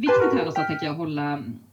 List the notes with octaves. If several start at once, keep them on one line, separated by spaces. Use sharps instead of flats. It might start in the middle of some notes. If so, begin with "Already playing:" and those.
G4 B4 G#5 A5 C6 F#6
F#4 A#4 B4
G5 F6 B6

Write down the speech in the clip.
viktigt här någonstans, tänker jag, att hålla,